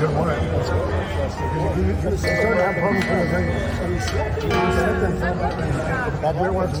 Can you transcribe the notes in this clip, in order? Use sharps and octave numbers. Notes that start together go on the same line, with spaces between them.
A2 E4 B4 C#5 B5
D#3 F#4 A4 B4
B2 G#3
E3 A#5 A#6
D#2 D4 D#4 G5
F3 D#5 A6 B6 C#7
A#2 A#6 B6
F#3 A#3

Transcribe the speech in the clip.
didn't want it. He, he, started to have problems with his leg. He that was